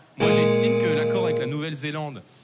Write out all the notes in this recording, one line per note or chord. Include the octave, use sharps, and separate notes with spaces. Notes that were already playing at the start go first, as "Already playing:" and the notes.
A#2 G#3